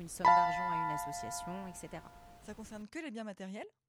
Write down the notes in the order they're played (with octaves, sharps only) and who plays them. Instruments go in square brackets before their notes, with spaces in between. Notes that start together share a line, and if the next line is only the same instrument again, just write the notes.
[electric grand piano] F5 A5 B5